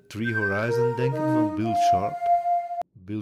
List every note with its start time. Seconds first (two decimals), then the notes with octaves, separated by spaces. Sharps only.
0.25 G6
0.65 A#4
1.11 D#4
1.62 F5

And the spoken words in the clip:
Three Horizon denken van Bill Sharp. Bill